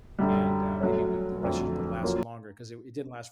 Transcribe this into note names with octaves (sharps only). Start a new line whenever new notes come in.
F#2 D3 G3
F#3 A3 C#4
F2 D3 F#3 A3
F#3 A#3 C#4 F4